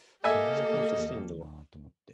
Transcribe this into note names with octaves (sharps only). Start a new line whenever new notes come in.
A#3 G4 A4 D#5 E5 G#5